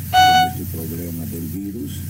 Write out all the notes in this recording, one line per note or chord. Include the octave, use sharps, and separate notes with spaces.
F#5